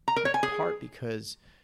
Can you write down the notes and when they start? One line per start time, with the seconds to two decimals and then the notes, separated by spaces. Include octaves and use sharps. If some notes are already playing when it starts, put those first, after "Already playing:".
0.08 A#5
0.16 A#4
0.25 C#5
0.34 G#5
0.43 G#4